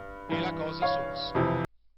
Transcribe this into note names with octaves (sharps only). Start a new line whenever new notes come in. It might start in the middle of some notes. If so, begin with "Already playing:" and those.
Already playing: G2
G2 E3
C#5 F5
F2 C3 E3